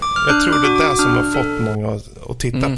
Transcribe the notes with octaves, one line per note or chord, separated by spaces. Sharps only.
D6
F6
D4 F#6
D6
F#4
D6
D4 F6
A4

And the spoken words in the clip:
Jag tror det är det som har fått många att, titta Mm.